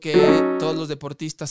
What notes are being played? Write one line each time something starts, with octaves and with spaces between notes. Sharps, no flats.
F#3 C#4 D#4 A4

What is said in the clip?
que todos los deportistas